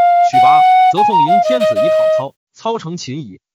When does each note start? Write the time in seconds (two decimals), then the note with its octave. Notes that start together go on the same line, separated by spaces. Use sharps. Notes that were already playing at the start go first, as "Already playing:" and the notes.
Already playing: F5
0.33 F#5
0.97 G#5
1.12 A#5
1.28 F5
1.44 D#5
1.60 D#5
1.76 D#5